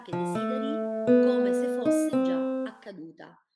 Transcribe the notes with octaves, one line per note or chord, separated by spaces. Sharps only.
F3
A3
B3
D#4
C4